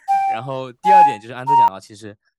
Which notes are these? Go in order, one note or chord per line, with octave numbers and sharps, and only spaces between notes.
G5
G#5
A#5